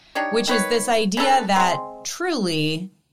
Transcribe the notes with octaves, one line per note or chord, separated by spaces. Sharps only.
D4 D#4 G4 C#5
D#3 B4 C#5
C#3 D4 A4 B4
G#3 C4